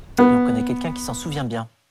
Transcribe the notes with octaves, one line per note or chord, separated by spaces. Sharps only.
B3